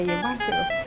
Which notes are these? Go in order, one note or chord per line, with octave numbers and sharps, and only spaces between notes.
D4
G#5
G#4
G5
E5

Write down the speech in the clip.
llevárselos.